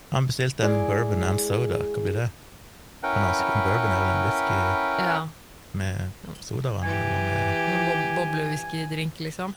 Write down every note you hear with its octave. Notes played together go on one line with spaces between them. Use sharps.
G#3 E4 G#4 D5
C#4 E4 A#4 B4 F#5 G5
E3 G4 G#5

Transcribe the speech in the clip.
Han bestilte en bourbon and soda, hva blir det på norsk? En bourbon er vel en whisky ja. med sodavann, eller med Sånn bob boblewhiskydrink, liksom.